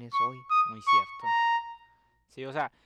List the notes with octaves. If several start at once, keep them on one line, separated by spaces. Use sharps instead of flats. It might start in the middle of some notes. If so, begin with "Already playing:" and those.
C#6
D#6
C#6
A#5